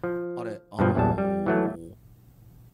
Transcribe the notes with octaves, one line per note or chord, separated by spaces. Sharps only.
F3
G2 B2 F3
A#1 E2 F#3 G3 A5
G3
E3 F#3 A3